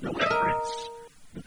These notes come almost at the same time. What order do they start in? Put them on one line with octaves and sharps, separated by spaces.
E5 D#5 A#4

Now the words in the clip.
deliverance. But